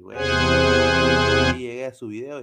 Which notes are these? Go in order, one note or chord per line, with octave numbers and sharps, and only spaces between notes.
E2 C3 G#4 C5 F#5 G#5